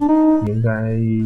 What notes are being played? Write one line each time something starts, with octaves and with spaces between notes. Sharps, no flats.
D4
D#4